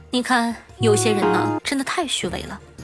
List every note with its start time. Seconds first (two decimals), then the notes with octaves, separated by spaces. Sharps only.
0.80 A2 F#4
1.22 D#4 F4 G#4